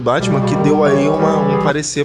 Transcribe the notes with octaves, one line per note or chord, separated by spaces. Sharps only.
B2 G3
C#3
B2
D#3 G3
E3 C#5
G3
G#4